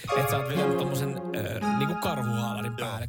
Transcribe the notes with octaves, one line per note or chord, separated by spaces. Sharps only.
G#4 C#5 D5 F5 C#6 D#6
F3 F#3 C#4 F4 G#4 C5
G#3 G#5 D#6 F6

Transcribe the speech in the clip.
Että sä oot vetänyt tommosen äh, niinku karhuhaalarin päälle, Joo.